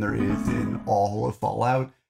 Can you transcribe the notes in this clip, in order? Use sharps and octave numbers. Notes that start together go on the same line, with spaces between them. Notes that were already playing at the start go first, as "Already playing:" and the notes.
C#4
B3
A3 C#4
G#3 B3